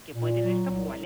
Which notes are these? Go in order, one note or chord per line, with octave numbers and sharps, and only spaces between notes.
A#2
F#3
C2